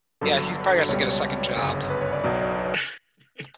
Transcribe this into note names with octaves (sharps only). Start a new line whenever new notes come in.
G1 G2 F#3 A4
C#2 B2 G3 C#5
D5
C#5
G1 F#2 C#3
B4
C#5
D5
B1 B2 F#3 D5
C#5
D5